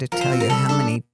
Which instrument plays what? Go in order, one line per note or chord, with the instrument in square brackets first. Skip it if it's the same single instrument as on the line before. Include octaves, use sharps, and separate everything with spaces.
[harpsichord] F3 [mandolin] A#4
[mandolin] C5
[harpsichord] C4
[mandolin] A#4
[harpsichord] G3 [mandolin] A4
[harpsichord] D4 [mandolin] A4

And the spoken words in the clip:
to tell you how many